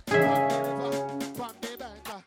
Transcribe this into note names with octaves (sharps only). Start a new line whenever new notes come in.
C#3 C#4 G#4 E5